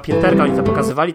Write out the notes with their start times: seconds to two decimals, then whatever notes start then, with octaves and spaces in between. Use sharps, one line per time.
0.10 E3 A3
0.29 C3 G3
0.48 F2
0.65 F2 A3